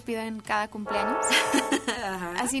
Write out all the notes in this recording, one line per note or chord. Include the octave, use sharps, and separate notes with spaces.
G#2 C3 C#4 A4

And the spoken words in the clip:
pido en cada cumpleaños. Así